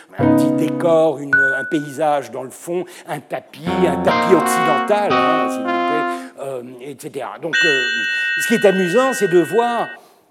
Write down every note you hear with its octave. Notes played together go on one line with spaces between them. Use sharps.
C#3 B3 D#4
F#6
F2 F#3
A#3 C4 D#4 C5
F#4
C4 F#4 D#5
F4
F#6 G6 A#6 E7 F#7